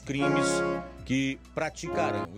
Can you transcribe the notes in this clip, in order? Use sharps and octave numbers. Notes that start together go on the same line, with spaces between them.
C#3 F3 G#3 C#4 F4
G#2 G#3 C#4 F4